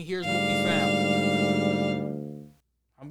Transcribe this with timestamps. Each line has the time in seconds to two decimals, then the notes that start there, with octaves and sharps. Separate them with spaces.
0.25 D2 G#2 G3 F5